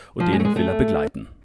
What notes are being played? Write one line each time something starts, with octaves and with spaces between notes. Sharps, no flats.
F3
G#3
A3
G#3
A3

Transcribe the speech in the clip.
und den will er begleiten.